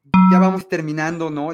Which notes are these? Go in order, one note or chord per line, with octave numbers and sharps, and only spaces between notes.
F#3